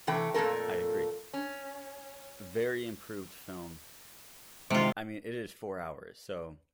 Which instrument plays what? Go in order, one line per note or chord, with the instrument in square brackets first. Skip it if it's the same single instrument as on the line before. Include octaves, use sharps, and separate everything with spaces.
[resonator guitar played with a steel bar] C3 E3 A3 G5
F2 A#2 A3 A4 A#4
C#4
[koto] C3 F4 [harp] D#3 G#3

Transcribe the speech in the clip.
I agree. Very improved film. I mean, it is four hours, so